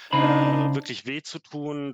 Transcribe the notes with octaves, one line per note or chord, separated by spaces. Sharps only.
C#3 D4 D#4 C5 B5